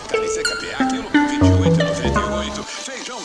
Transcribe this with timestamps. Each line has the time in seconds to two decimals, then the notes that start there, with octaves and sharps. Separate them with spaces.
0.14 A4
0.45 F6
0.80 C4
1.14 D4
1.41 F#2
1.65 E3
1.80 D5
2.05 C#2
2.16 G#3